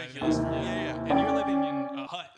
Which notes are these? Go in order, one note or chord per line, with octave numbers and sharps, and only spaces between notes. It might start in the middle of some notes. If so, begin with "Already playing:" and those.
D#2 C3 D#3 E3
C#4 D5 G5